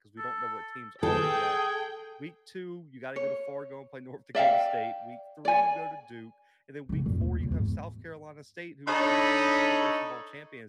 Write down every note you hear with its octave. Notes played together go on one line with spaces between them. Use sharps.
A4
G#4 A4 G5
C#5
D5 E5 F5 G5
D5 G#5
C#3 D#4
F#2 A#2
D#2
F#2 C#3
E2 G#2
D4 D#4 A4 C#5 D#5 B5